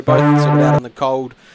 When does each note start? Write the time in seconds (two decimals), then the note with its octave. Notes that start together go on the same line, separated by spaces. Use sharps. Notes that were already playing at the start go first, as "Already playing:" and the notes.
0.08 C3
0.18 D3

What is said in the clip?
Both sort of out in the cold.